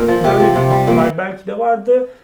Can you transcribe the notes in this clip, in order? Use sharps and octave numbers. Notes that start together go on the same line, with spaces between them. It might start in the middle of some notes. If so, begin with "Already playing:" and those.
Already playing: A#2 A#4
F3
C3 G4
F3
C3
G3
A#2 A#3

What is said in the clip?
böyle bir ihtimal belki de vardı.